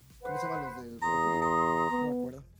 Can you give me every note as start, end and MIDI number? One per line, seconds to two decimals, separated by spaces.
0.22 0.78 71
0.22 0.78 72
0.22 0.78 78
1.02 1.88 40
1.02 1.37 82
1.02 1.99 84
1.02 1.99 87
1.42 2.06 82
1.90 2.25 59